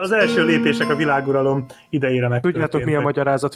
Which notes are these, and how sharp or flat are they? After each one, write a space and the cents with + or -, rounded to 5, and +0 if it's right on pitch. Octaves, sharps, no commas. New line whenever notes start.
D#3 +15 A#3 -10
E5 +25 C6 +0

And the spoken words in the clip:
az első lépések a világuralom idejére meg. Tudjátok, mi a magyarázat?